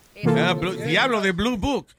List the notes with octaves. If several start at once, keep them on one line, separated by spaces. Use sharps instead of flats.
C3 E3 A#3 F4 A4